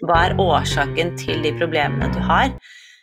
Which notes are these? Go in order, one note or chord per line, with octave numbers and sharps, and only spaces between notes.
F#1
C3
A#2
C#3
B1